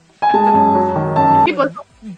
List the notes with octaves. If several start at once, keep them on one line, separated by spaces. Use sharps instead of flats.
G#5
G#3 A5
F#2
F#3
D#3
F#2 A5